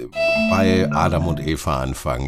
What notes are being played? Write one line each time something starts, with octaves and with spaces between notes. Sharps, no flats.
E5
A3
A3
D3
C#3
D3
E3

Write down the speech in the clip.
bei Adam und Eva anfangen.